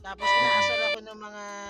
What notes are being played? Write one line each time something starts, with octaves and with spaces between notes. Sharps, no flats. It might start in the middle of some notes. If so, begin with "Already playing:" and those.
D5 B5